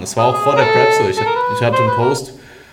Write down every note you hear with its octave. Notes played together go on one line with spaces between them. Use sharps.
G#4
G#4
A#4
A4
A4
A#4
B4
C5
B4
A#4